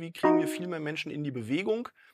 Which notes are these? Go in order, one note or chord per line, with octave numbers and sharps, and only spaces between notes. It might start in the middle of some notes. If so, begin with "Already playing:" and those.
D#4 E4 F#4 D#5